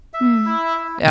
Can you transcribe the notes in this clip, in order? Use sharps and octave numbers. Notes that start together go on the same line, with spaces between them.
E5
E4
E4